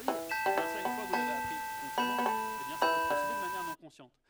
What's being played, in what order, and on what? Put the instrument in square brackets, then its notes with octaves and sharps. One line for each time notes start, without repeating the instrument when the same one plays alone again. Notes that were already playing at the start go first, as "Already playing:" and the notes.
[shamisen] E3
[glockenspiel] A5 G6 B6 E7
[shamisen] G3
E3
B3
[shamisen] B3 [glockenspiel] A5 G6 B6 E7
[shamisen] B3 [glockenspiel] B5 G6 E7
[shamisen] B3
A3
[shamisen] E3 [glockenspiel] B5 G6 E7
[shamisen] D3